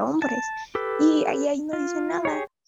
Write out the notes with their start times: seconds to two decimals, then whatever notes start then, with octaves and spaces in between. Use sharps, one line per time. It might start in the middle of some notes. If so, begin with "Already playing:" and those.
0.22 A5
0.75 G4 A4 B4
1.73 F4
2.25 G4 G#4 C#5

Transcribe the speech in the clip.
hombres. Y ahí, ahí no dice nada.